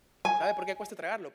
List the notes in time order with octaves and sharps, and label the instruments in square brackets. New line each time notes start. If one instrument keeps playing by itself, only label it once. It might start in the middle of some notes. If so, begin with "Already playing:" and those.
[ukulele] G#5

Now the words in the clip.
¿Sabe por qué cuesta tragarlo?